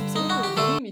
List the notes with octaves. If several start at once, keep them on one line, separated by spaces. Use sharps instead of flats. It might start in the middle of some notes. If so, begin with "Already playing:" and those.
Already playing: G2 D3
D#4
F#4
G4
D3 A3 A4